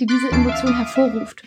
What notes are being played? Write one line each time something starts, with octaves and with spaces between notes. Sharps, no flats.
C6 D6 F#6 A6 B6 D7
D#2 E3 C#4 A5 C7 D7
E5 F5
D6 D#6 F6 B6
E5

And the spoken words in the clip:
die diese Emotion hervorruft?